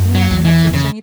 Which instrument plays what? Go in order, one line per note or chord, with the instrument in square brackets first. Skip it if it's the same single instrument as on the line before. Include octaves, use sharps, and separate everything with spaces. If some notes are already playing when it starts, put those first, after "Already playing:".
Already playing: [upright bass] F#2
[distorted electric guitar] F#3
[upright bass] E2
[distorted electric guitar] E3
[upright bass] E2
[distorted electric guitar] C#3